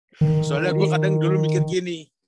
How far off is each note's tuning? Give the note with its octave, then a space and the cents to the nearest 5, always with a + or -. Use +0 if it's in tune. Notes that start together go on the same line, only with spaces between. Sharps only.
D#3 -5